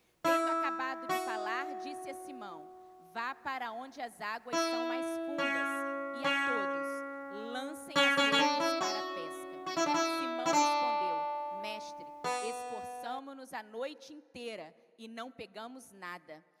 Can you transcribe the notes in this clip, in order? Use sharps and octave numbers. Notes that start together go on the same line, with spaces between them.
E4
F#4
E4
C#4
C#4
C#4
C#4
C#4
D4
E4
F#4
F#4
E4
D4
E4
E4
D4
B3